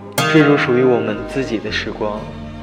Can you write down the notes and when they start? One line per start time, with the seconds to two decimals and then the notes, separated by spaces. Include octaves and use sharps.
0.18 D#3 F5